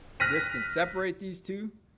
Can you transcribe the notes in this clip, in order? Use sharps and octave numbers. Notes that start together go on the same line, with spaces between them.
F6 F#6 A#6 B6 D#7